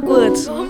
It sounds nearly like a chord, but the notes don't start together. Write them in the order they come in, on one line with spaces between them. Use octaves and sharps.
C#4 F#4 B4 D#4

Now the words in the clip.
gut.